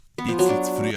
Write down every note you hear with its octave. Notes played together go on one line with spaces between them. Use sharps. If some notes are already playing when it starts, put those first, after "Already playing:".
B3
F3
F#3
D4